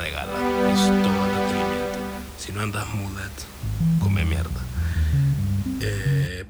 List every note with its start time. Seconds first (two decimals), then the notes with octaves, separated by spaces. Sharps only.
0.20 G3 B3
3.63 G#1
3.80 E3
4.02 G2
4.18 E2
4.50 B1
4.76 E2
4.96 D#2
5.13 C#3
5.38 G2
5.66 C4
5.80 G#1
6.05 C#3